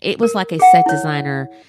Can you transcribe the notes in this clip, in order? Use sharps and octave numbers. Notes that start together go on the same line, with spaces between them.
A#4
G#4 F#5
E4 C#5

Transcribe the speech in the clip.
It was like a set designer